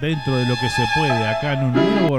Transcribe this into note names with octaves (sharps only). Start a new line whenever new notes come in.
G#5 A5
E5
C#3 G3 E4 G#4